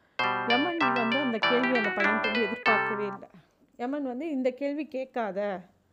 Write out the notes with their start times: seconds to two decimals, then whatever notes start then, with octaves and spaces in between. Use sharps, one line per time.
0.19 B2 G3 C5
0.50 D5
0.81 C3 G3 E5
0.96 E5
1.12 D5
1.42 A2 E3 G3 D5
1.64 G4
1.75 G4
1.84 F#4
2.00 E4
2.04 A2 G3 D4
2.24 C5
2.35 B4
2.66 C3 G3 A4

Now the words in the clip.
யமன் வந்து அந்த கேள்வி அந்த பையன்ட்டு எதிர்பார்க்கவே இல்லை. யமன் வந்து இந்த கேள்வி கேட்காத.